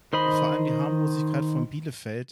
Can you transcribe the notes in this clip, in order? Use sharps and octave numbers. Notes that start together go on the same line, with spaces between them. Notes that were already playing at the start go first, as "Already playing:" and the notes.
D#3 C5 D#5 B5